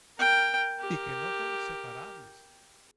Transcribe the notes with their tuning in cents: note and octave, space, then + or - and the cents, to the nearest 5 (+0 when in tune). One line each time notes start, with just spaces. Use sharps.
A#4 +0 G5 +5
G4 +5 A#4 +0